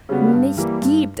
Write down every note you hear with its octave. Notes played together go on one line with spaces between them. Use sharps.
C#3 G3 B3 F#4
G2
E3 G3 A#3
G2